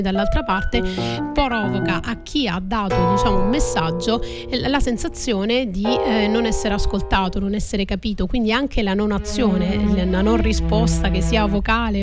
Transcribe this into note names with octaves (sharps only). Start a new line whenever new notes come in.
E5
F#6
F#3
A#2
D4
C7
F#6
B2
E3
A#2 A4 B4 F#5
G4 A#4 C5 D#5 G#5
G#3
E4
E3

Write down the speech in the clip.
dall'altra parte provoca a chi ha dato diciamo un messaggio eh, la sensazione di eh, non essere ascoltato, non essere capito, quindi anche la non azione, la non risposta che sia vocale